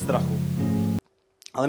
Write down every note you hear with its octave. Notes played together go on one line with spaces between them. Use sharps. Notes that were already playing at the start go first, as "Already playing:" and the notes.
F#2 C#3 F3 G#3
G#2 F3 A3 C#4 G#4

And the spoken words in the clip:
strachu. Ale